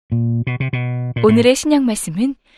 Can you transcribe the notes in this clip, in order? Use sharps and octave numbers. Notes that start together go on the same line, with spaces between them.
A#2
B2
C3
B2
A#2
A2